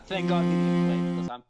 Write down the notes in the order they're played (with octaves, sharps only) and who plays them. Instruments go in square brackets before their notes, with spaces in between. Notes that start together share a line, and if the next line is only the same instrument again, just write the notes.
[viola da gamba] F3 C4